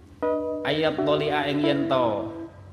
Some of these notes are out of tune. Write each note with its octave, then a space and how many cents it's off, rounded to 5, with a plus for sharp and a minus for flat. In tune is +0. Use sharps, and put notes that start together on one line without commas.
D4 +20 B4 -25 D#5 +15
D4 +15 F#4 +35 E5 +5
E4 +0 B4 +25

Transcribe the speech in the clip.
Ayat tolia ing yen to